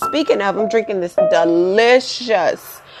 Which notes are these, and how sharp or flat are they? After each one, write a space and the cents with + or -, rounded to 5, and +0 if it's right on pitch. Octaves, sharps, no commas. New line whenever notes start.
E6 +20
E5 +40
D#5 +0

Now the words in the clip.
Speaking of, I'm drinking this delicious